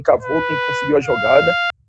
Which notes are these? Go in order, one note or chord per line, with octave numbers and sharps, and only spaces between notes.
B4
F5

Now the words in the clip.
cavou, quem conseguiu a jogada.